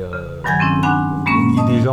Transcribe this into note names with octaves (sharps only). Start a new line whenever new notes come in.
C#3
G2 D#3 F#3 G#5 G6 G#6
F#3 C4 C#4 E4
D4 F#5 G#5 B5 F#6
G2 G#3 A#3 C#4 C#6
D#5 A5 D#6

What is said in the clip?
euh, on, y est déjà